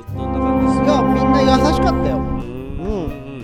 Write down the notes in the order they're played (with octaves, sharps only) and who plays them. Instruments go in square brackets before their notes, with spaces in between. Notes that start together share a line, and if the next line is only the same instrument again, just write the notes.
[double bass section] C#2 C4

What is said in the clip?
どんな感じでした？いやみんな優しかったよ。うーうん。